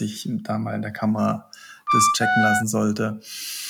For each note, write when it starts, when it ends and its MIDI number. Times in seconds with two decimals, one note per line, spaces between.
1.89 2.11 86
2.22 2.58 78